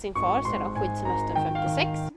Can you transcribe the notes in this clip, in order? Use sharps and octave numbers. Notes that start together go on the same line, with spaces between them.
G#1 C#6
G#2 C6
G#2 G#5
G#1 A#5
D#3 G5
F5
D#3